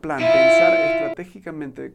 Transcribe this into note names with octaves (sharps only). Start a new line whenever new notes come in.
E4 F4